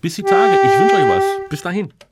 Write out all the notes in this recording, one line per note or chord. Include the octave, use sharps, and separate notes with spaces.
G4